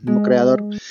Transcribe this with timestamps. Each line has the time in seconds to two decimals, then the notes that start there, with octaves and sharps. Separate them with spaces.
0.07 G#3